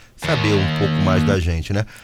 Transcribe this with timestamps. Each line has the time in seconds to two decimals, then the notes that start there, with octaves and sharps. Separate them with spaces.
0.24 D#2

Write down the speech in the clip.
saber um pouco mais da gente, né?